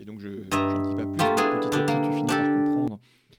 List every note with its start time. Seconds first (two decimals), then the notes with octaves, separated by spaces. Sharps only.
0.51 G2 D#5 E5 A#5
1.19 A3 A#3 F4 G4
1.37 B3 D4 E4 G#4
1.72 D3 D4 G4
1.88 A#3
2.29 D4 G4 A4